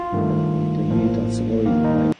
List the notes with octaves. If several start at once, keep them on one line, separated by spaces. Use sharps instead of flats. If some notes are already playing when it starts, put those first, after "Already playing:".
Already playing: F4
G2 D#3 A3
A1 A2 F3 A#3
D#2 D#3 A#3
D#4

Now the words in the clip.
でも本当にユートンすごい、相